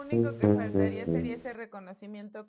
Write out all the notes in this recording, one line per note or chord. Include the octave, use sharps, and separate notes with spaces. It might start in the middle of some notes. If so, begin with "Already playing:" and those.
A#2
G#2
G2
E2